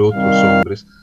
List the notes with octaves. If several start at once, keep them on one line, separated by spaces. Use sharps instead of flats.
C3 D#3 G3 F5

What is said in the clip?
otros hombres